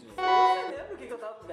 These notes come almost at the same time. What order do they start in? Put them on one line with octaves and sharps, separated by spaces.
F#4 F#5 B5